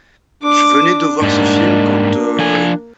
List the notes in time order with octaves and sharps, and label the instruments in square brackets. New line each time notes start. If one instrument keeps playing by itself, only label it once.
[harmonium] D4 [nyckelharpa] D6
[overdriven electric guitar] G#2 G3 [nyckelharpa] A#3
[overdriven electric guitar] F3 G#5